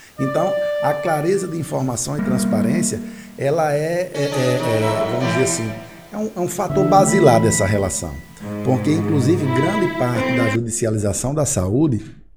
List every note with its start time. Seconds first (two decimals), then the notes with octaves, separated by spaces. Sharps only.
0.20 D5
2.19 G3 A#3
4.14 C#4
4.31 D4 G#4
4.59 D#3
4.79 A2 E5
4.97 F#2
5.20 E3 F#3 G3
6.70 D3 C4 D4 E5
6.95 D2 E3 A3
7.08 B5
8.41 G#2
9.43 E4
10.14 C4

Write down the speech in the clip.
Então, a clareza de informação e transparência, ela é, é, é, é vamos dizer assim, é um, é um fator basilar dessa relação. Porque, inclusive, grande parte da judicialização da saúde,